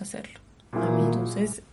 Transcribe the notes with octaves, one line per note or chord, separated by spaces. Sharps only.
A#2 F#3 A#3 E4 G#4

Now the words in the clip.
hacerlo. Entonces,